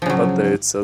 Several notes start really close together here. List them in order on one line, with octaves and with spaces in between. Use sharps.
F3 C#3 F#3